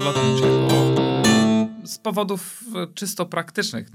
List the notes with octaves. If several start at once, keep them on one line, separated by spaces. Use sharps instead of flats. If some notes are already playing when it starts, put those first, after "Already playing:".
Already playing: G3
C3
C2
C2 G5
C2
A2 D5